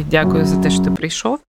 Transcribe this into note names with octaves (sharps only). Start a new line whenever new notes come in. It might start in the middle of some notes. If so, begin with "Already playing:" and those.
F#2 C#3 F#3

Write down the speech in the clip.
і дякую за те, що ти прийшов.